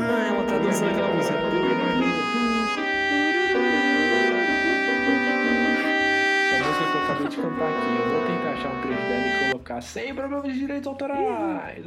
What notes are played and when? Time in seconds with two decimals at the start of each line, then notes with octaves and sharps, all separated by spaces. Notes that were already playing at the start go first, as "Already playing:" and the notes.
Already playing: D4 E4 A#4
0.09 A3 B3
0.28 G#3 A#3
0.48 G3 A3
0.67 F#3 G#3
0.86 G3 A3
1.05 F#3 G#3
1.24 G3 A3
1.43 F#3 G#3
1.63 B3 C#4
1.81 C#4 D#4
2.01 G#4
2.77 C#4 D#4 G4
3.54 B3 C#4 G4
3.73 B3 C#4
3.92 A#3 C4
4.11 A3 B3
4.31 G3 A3 G4
4.49 C#4 D#4
4.69 C#4 D#4
4.88 B3 C#4
5.07 B3 C#4
5.26 C4 D4
5.45 C#4 D#4
5.65 C#4 D#4
5.84 C#4 D#4 G4
6.60 C4 D4 F#4
7.37 B3 C#4 F#4
7.56 A#3 C4
7.75 A3 B3
7.94 A#3 C4
8.14 A3 B3
8.90 G3 A3 G4